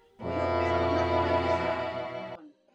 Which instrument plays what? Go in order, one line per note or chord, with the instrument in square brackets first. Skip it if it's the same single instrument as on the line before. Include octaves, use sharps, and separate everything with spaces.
[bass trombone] F2 [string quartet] B2 E4